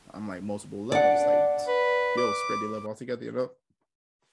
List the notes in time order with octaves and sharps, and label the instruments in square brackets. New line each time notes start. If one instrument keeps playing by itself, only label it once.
[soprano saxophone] D4 [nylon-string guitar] D5 F#5
[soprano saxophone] B4
D6